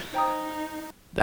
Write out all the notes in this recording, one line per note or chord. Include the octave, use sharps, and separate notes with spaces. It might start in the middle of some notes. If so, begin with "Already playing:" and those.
D#4 C5 G5 A#5 D#6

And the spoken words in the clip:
Det